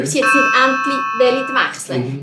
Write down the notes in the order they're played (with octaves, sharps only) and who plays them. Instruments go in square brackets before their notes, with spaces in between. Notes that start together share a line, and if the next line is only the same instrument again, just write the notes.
[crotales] C#6 E6 G6 A6 D#7 E7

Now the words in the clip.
ob sie jetzt nicht endlich wechseln Mhm.